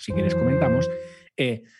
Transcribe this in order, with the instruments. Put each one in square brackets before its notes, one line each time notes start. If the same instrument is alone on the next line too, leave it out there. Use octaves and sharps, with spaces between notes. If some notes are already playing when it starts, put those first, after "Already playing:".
[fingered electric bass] F2 E3 F#3 [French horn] C5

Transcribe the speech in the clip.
si quieres comentamos, eh,